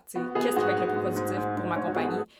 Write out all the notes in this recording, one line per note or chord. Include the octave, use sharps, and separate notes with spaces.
B3 F#4
B3 G#4
G#2 F#4
G#2
G#2
G#2
G#2
G#2
G#2 C#5
F#4
B3 G#4
A4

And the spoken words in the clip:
tu sais. Qu'est-ce qui va être le plus productif pour ma compagnie?